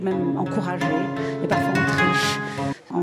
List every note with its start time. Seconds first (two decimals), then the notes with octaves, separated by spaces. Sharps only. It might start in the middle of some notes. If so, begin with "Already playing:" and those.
Already playing: B2
0.11 C#3
0.46 F#3
0.81 C#3 F4
1.16 A3
1.52 C#3 F4
1.75 F#4
1.87 G#3
1.98 G#4
2.22 G#3
2.58 C#3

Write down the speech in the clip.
même encouragées. Et parfois on triche en